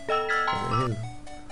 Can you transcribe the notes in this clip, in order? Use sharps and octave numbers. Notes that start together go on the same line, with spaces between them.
A4 D#5 G5 E6
E6 F6 G#6 A6 B6
G5 A#5 C6 E6
D6 E6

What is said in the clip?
Por así decirlo.